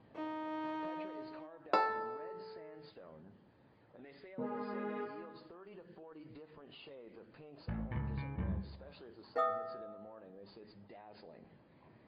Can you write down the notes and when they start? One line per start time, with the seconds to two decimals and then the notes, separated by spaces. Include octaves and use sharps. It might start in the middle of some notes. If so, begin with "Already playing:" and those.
0.16 D#4
1.73 A4
4.38 G#3 B3 G#4 A#4
7.68 A1
7.91 C#2 A2
8.17 C#3
8.37 C#2 F#2 F3 G3
9.36 B4 E5 G5 D#6 E6